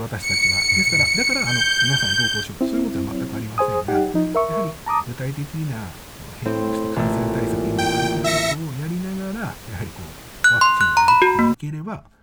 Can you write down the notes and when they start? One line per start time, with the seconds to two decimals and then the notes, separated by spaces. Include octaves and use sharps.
0.20 C#7
1.45 G6
2.61 C4 E4
3.58 G#4 C5 G#5 D#6
3.88 D#4 G4 F#5
4.14 F3 D#4
4.35 A#4 E5 C#6
4.86 A5 A#5 D6 D#6
6.45 A2 C4
6.96 A1 A#2 A3
7.78 G5
8.24 E5 A#6 C#7
10.44 F#6
10.61 C6
10.81 F#6
10.97 A#5
11.08 B5
11.22 F#4
11.39 A#3